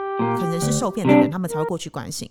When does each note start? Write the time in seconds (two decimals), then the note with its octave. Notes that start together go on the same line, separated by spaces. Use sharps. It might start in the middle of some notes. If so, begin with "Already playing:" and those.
Already playing: G4
0.19 A#2 A#3
0.62 D2
1.05 C3 G3 D4
1.48 A#4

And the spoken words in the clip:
可能是受骗的人，他们才会过去关心。